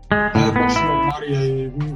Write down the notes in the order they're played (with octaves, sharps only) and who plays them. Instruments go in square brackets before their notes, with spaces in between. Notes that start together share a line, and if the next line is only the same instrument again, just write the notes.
[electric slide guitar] G#3
A2
B3
E4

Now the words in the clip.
Ајде почнеме од Марија и